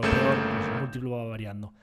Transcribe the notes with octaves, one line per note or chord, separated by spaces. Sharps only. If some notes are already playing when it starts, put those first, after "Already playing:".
G1 C#3 A3 A#3 G6 E7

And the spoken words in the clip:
o peor, pues el múltiplo va variando.